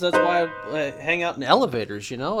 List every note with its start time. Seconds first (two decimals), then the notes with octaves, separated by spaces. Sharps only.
0.13 D#4 B4 C5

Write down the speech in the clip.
That's why I uh, hang out in elevators, you know.